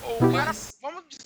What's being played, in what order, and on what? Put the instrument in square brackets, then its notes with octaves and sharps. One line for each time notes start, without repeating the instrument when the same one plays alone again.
[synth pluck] B2 B3 E4 G4